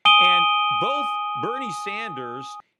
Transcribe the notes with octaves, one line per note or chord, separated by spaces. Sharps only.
G#5 D#6 D7 D#7 G7